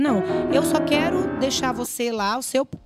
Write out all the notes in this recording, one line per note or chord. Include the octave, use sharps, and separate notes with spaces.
E3 E4 F#4
F#4
E2 D#4 F4
E3 D4 E4
E3 C#4 D#4
E2 C4 D4
C3
D2
E3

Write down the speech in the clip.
Não, eu só quero deixar você lá, o seu